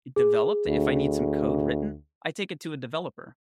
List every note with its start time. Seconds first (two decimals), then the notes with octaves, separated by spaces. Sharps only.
0.16 G#4
0.68 D2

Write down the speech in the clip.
developed, if I need some code written, I take it to a developer.